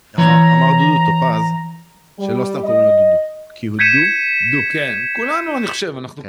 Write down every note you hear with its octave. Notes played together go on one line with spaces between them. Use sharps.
E3 C#5 A#5
G3
D#5
G6 G#6 B6 C#7 D#7 E7